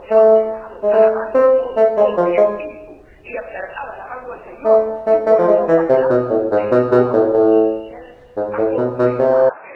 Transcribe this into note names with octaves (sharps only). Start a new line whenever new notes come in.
A3
G#3
A3
C4
A3
G#3
F3
G#3
A3
A3
A3
F3
G#3
E3
C3
B2
A2
G#2
B2
B2
A2
A2
G#2
A2
B2
B2
C3